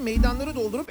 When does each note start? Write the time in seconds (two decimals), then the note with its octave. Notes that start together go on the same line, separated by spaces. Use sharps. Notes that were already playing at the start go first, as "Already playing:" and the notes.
0.16 C4 D4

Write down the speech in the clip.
meydanları doldurup